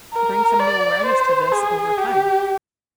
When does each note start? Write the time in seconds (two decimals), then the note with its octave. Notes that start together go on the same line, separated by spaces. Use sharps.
0.14 A#4
0.60 D5
1.06 C5
1.52 G#4
1.98 G4